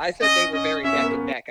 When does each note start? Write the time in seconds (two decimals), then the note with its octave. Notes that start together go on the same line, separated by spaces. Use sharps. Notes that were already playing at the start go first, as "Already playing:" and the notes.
0.22 C#4 D#5
0.53 C#4 D#5
0.84 C#4 E5
0.93 B3
1.02 A#3
1.12 B3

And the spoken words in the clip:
I said they were very neck and neck.